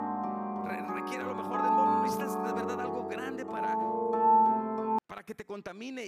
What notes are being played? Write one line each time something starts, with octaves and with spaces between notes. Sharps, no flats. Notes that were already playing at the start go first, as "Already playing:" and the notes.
Already playing: G#2 G#3 A#3 C4 D4 F#4
F#3 G4
G2
F#3 G#4
G2
A3 G#4
G2
F#3
F#2
E3
F#2
A3
A#2
A3 A4
C3
A3